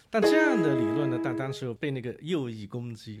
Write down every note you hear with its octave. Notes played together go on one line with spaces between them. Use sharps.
E4 G#4 D#5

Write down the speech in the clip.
但这样的理论呢，但当时又被那个右翼攻击。